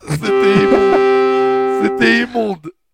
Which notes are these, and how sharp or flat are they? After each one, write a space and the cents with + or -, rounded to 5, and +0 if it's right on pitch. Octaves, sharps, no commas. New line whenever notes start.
C4 +0 G4 +0